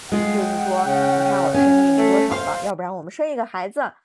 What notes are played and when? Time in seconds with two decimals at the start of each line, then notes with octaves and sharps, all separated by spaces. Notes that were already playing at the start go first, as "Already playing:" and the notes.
0.12 G#3 F4 F#5 G5
0.85 C#3
1.54 C#4
1.98 A3
2.32 C5 F5